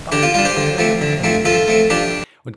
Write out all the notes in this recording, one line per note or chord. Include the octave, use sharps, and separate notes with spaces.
D3 D4 G4
F4
G3 D4 F4
G4 C5
D3
F3 A3 C4
D3
F3 A3 C4
F3 F4 A4
A3 C4
F3 D4 G4